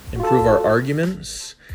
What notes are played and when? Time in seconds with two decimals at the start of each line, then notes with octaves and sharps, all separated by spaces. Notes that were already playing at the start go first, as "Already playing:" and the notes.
0.16 F#4
0.20 F4
0.23 A4
0.27 A5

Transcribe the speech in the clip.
improve our arguments